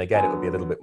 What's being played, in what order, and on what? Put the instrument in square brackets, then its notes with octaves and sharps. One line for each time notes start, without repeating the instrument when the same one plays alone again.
[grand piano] D3 F#3 B3 [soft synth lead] G#5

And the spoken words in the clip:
again, it would be a little bit